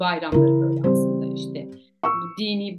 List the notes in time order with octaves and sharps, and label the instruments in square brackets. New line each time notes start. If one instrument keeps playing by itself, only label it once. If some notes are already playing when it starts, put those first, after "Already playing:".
[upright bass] C#3 E3 [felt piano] E4 A#4
[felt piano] G3 C4 C5
C#6 E6